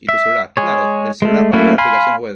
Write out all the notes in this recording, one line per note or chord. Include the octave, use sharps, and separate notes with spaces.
E5
G#3 G#4 C#5
G#3 A3
F#3 A3 A#3 C#4 E4
F5 G#5 B5 C6